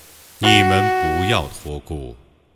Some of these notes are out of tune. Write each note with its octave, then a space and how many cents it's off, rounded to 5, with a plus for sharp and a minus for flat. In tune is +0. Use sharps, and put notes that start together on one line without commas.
F#4 +5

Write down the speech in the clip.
：“你们不要托顾，